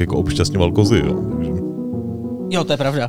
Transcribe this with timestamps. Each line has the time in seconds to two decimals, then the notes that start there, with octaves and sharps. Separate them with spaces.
0.07 G1
0.22 G1
0.38 G1
0.54 G1
0.69 A2
0.85 C#4
1.00 F#3
1.16 A2
1.31 B3
1.46 F#3
1.61 D#3
1.77 B3
1.92 A#2
2.08 A#2
2.24 B3
2.39 F#3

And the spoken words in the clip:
jako obšťastňoval kozy, jo, takže... Jo, to je pravda.